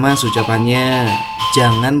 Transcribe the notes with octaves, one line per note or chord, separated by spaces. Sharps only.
C#6
C6
G#5
A5
C6
A5
A5
C6
C6